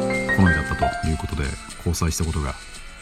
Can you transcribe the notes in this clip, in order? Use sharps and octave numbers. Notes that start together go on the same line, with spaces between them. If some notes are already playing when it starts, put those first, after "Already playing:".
Already playing: A#2 G3 C4
C7
A#6
G6
F5